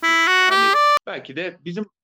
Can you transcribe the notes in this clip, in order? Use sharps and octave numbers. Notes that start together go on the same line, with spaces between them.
E4
F#4
G4
D5